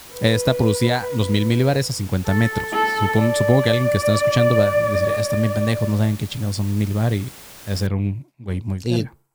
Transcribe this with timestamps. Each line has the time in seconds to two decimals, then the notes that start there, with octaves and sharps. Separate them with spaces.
0.11 B4
2.26 A4
2.73 A4
3.19 D5